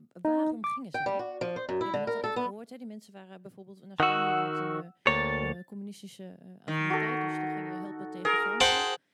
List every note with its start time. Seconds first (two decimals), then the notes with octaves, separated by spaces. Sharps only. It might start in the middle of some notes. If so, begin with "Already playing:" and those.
0.25 D#4
0.64 D6
0.94 G5
1.06 G3
1.19 F#4
1.41 F3
1.56 C5
1.69 F#2
1.81 E4
1.94 D3
2.07 A#4
2.24 A4
2.36 B3
4.00 D#3 F#4 F#5 E6
5.07 D2 A#3 C#5 A6
6.68 D#3
6.90 F#4 A4
8.25 G#4 A#4
8.60 C5 F#5 G5 A5